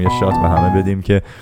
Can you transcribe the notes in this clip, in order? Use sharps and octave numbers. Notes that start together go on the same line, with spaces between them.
B2 B5
E2 A5
B2 G#5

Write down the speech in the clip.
یه شات به همه بدیم که